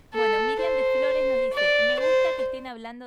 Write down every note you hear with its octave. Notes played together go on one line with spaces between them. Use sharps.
A4
C5
D5
C5